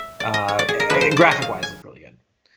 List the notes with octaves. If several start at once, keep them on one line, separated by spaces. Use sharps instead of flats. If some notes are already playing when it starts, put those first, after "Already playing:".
Already playing: E5
D5
D#5
C#5
D5
G#4
A#4
D3 F3 G#3 B4
C5
C5
C#5 D5
D#5
F5
G#5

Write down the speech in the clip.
Uh, graphic wise, looked really good.